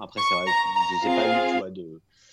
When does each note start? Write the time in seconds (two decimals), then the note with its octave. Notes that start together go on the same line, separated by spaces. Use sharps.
0.17 C#6
0.47 A#5
0.75 A#5
1.03 C4 F4 G#4 F5